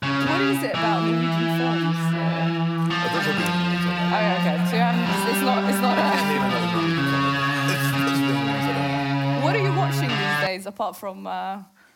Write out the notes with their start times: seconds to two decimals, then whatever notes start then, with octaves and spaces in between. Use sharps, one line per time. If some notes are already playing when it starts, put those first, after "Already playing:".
0.03 C#3
0.27 C#3
0.74 E3
2.90 F3
3.14 G3
3.38 F3
5.06 G3
6.49 F3
6.74 E3
6.97 C#3
7.93 C#3
10.09 D3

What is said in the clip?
What is it about Norwegian films? Uh, Oh, those are the only ones I like. oh, yeah, okay. So you haven't, it's not, it's not I can't name another Norwegian filmmaker. those are the only ones that I know. What are you watching these days apart from, uh,